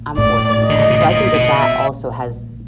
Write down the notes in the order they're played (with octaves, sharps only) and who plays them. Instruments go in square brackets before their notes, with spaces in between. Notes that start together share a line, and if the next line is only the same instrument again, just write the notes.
[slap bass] A2 [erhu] D5
[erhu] D#5
[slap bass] D3
C#3
C3
B2
[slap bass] A#2 [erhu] D#5
[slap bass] B2
[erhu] E5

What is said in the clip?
I'm ordering that." So I think that that also has,